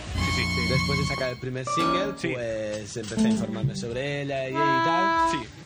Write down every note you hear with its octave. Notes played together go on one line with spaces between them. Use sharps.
A#1 F2 C6 C#6
D5
D#2 D#3 C#4
A3
G3
E4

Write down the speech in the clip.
Sí, sí. después de sacar el primer single, pues empecé a informarme sobre ella y, y tal. Sí.